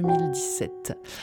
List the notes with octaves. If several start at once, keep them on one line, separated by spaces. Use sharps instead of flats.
F#4 G5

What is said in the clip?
2017.